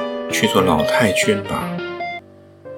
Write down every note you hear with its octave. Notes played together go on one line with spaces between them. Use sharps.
E3
A#4
C3
D#5
D#5
G3
A#4
F3
F4
F5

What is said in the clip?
去做老太君吧。